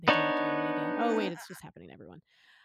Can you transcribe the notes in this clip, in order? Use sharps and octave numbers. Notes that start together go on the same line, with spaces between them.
B3 D4 D#4 C#5